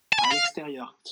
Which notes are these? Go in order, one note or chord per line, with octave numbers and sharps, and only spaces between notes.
A5
G#5
B5
F5